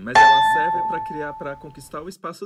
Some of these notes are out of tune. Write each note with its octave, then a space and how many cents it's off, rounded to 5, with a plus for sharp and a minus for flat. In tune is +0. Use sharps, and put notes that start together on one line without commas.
A5 -5